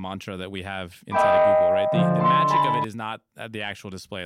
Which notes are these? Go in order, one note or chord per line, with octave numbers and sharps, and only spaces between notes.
D#5 E5 G5 G#5 B5 D6
D3 F3
A5 C6 E6
G#5 A5 B5